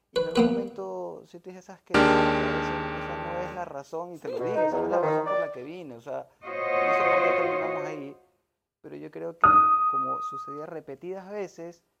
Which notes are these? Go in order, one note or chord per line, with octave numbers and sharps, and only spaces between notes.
B4
A#3 B3 B4
D#2 G#3 D4 G4 A#4 F6
B2
D#4
E2
F3
D#3
D5
F4 F#4 C5 C#5 D#5
D#6